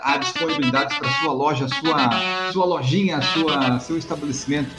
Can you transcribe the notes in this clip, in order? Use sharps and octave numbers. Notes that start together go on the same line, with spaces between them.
E4
F#4
D4
D4
E4
E4
D4
C#4
C#4
B3
G3
F#3
F#3
G3
F#3
G3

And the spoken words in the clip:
a disponibilidades para sua loja, sua, sua lojinha, sua, seu estabelecimento,